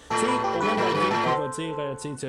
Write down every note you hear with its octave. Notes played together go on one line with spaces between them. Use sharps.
A2 A4
B4
G4
G2 B4
A2
G2
A2 A4
B2
C5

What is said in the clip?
sais, Owen va arriver, puis il va dire, tu